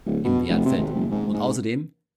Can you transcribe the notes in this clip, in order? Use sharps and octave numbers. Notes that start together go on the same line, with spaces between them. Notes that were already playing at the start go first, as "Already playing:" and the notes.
D1
B2
F1
C3
G#1
F#1
G#2
G#2